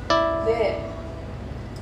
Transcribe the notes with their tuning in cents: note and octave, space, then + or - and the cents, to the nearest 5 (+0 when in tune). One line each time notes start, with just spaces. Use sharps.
E4 +0 D5 +0